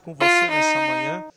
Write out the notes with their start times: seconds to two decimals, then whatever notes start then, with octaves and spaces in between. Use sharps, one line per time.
0.21 F4
0.50 D#4